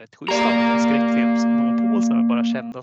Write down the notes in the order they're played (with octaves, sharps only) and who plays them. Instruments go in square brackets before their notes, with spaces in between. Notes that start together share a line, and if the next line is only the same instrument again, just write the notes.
[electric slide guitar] A#3 A#5 [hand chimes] G4 D5